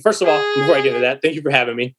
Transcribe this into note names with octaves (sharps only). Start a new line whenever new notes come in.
G#4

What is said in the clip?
First of all, before I get into that, thank you for having me.